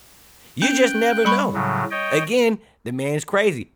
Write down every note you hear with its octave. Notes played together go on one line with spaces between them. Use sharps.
C#4 G5 F#6
G3 B5 C#6
A2 C#3 F#3
C#5 D#5 G5